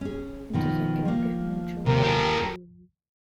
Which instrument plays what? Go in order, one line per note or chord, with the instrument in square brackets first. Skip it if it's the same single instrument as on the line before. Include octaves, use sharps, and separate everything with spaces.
[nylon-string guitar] C#4 G#4
B2 D#3 F3
F3 A#3
[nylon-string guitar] D#2 [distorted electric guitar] C3 [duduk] A#4
[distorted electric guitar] G4 A4